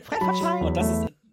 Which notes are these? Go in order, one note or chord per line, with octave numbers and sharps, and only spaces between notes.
A5
F#3 B5
F#3
E2
A3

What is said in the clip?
Frei verschein. Und das ist,